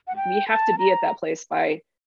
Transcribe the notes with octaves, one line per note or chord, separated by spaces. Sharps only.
F#5
G5
A5
A#5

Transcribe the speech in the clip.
Mhm. we have to be at that place by